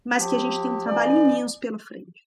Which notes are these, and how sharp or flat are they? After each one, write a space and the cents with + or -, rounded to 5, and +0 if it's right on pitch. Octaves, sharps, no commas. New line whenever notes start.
F3 +45 G4 +0
E3 +25 D#4 +0 D5 +30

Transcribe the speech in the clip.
mas que a gente tem um trabalho imenso pela frente.